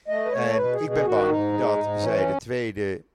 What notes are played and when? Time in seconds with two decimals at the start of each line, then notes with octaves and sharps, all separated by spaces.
0.08 A3 D#5
0.25 B4
0.32 A3 C#5
0.56 B2 B4
0.73 G#4
0.81 B2
0.89 G#4
1.05 D#3 F#4
1.29 G#2 D#4
1.53 G#3
1.77 G#2
2.01 E3 C#4